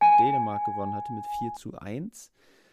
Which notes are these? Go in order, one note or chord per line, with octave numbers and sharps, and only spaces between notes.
G#5